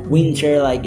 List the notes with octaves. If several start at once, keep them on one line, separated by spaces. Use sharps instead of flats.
D#3
C#3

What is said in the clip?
winter like